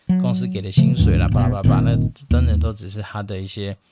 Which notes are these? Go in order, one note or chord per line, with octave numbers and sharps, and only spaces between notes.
F#3
C#3 F3 A3
C#2 G2 E3
F#1 B2
G1 A#2 D#3 C4
D#2